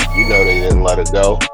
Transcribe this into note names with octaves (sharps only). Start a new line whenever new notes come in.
C#7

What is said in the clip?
you know they didn't let her go.